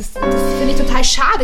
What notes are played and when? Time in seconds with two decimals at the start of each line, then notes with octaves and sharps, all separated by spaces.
0.16 C5
0.22 G2 G3 C4 C#5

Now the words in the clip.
Das, das finde ich total schade.